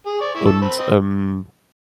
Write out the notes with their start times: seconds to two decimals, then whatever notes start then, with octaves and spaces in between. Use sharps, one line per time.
0.06 G#4
0.21 D5 C#6
0.35 E4 C#6
0.46 A5 E6
0.62 C4 B5
0.79 C4 D#5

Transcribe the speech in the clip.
Und ähm,